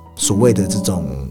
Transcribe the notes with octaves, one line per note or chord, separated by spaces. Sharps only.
D4
G#3
F#3
G3
C#4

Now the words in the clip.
所谓的这种